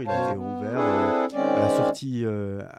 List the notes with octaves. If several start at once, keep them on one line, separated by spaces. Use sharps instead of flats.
F#2 B2 C5 C#5 F5 A5
B3
C4 D4 E4 G#4 A4 B4
D#3 G#3 C4 C#4 D5